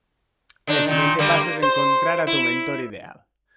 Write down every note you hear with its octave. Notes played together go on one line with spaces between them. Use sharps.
D3 D4 D#4
A#2 D#3
D3 G3 A#3
A#3
C5
E4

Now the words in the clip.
El siguiente paso es encontrar a tu mentor ideal.